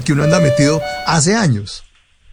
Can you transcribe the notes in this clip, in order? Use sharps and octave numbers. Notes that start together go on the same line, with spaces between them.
D5
F#5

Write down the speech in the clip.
que uno anda metido hace años.